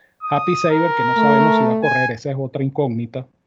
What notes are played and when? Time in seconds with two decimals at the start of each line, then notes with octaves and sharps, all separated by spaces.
0.23 D#6
0.71 A#4
1.17 A3
1.83 G#5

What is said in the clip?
Happy Saber, que no sabemos si va a correr, esa es otra incógnita